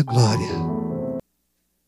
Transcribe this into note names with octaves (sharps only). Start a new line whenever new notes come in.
G5
A5
F#3 B5
E2
A3
C3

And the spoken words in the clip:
glória.